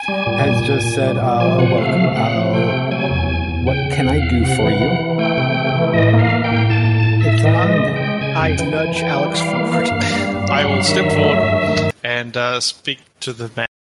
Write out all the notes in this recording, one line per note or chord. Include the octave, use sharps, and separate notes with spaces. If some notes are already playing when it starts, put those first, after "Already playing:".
Already playing: G#5
G3
A#2
A#2
A#2
A#2
G3
A#2
F3 G#5
C3 F#5
A3 F5
C3 F5
C3 F#5
F3
A3 G5
C3
F#3 G#5
E2
E2
E2
C#3 G5
C#3
F#5
E2
F5
E2
C3 F#5
E3
E3
E3
A3 G5
C3
A3
E3
A2 D#5
A#3
F5
A#3
G5
A2
A2 A5
A2
A5
A2
E5
A2
E3 D#5
G#3
D#5
C#3
G5
G#3
C#3 G#5
F2
G5
E3
G#5
E3
E3 G5
G3
E3 F5
A#3
A#3 F5
G2
G3
G3
F#3 F5
F#5
G2 F5
D#3 E5
F#3
A3
G2
D#3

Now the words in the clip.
has just said, uh, uh welcome. Uh, what can I do for you? It's on Uh, you now. I nudge Alex forward. I will step forward and uh, speak to the man